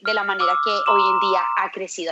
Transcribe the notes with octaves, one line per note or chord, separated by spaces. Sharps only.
F6
D6 E6
A#5 C6 D6 E7